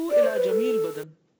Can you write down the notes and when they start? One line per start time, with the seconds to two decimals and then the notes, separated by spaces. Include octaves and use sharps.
0.10 D5
0.23 C5
0.36 B4
0.49 A4